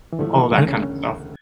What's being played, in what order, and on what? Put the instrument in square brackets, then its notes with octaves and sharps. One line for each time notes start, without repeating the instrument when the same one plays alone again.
[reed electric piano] E3
[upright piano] A2 F3 A3 [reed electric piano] D3
[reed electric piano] E3
[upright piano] E1 D2 C#3 [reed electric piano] G3
[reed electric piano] A3
C#4
A3
C#4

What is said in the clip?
all of that kind of stuff.